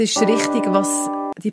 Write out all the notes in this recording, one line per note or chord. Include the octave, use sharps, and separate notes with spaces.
D4 G4 B4 D#5